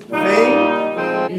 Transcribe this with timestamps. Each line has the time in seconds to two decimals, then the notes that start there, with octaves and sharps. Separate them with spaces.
0.11 A#2 G3 A#3 D#4
0.95 F3 G#3 C4